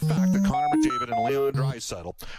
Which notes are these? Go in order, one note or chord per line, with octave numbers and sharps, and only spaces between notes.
D#3
F#3
G3
F#5
D#4
E6
F5
G#4
C#3